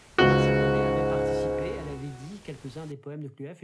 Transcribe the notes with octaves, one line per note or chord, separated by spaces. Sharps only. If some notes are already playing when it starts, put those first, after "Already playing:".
C#2 G#2 F#4 F#7 G7